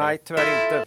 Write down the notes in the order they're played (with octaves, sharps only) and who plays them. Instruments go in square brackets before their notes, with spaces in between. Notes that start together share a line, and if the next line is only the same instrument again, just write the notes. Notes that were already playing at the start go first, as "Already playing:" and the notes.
[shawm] E4 [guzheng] F4 A4 E5